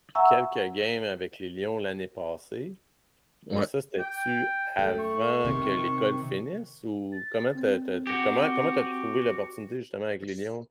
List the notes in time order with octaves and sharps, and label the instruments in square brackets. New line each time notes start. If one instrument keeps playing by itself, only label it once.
[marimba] E5 F#5 G#5 A#5 C#6 E6
[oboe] G5
[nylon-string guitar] A3
[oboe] C#6
[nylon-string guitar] C3 D#3
[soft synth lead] A6
C4
[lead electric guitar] F#4 G4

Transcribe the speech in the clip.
quelques games avec les Lions l'année passée. Ça, c'était-tu avant que l'école finisse ou comment tu as, comment, comment as trouvé l'opportunité justement avec les Lions?